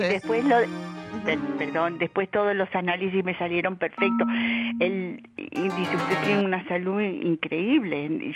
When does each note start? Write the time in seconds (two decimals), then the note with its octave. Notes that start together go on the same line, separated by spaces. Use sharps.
0.21 F3 D#4 G5 D6 A6
0.95 D#4 G#4
1.25 D3 G#3 C#4 D4 G4
1.57 C#3 A#5 D#6
3.98 A#3 E6
5.56 G4
5.70 D4 F4
5.84 E3 A3 C#4 D4
5.98 F#3 A3 C4 A4 C5
6.10 D#3 D#4 A#4 C#5 D#5
6.23 D3 C#4 D#5 G5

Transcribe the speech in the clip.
Y después lo... Perdón, después todos los análisis me salieron perfectos. Él dice, usted tiene una salud increíble.